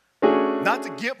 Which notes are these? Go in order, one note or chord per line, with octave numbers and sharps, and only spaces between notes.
A3 C#4 D4 F#4 G#4